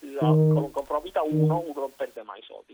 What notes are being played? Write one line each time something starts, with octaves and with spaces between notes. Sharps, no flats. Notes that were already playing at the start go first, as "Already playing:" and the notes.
D#3
D#3